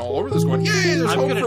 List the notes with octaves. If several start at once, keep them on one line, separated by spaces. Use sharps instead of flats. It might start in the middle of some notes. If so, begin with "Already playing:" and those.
Already playing: F#2
G#4
A2 E3 G#4
G4
F#4
F4
E4
G#4
G4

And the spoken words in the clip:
all over this, going, "Yay! There's I'm hope for my